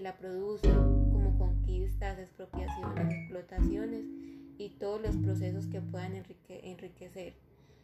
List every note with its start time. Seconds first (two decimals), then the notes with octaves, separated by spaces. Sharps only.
0.64 G1 C#3
2.53 C#2
2.68 G#5
2.83 G#2
2.97 E3
3.11 C#7
3.58 C#4 E4
5.06 G#2 E3